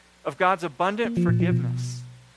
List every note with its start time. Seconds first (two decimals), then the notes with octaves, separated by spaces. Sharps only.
1.05 A#3
1.17 F3
1.29 A#2
1.40 F3
1.52 B2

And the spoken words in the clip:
of God's abundant forgiveness,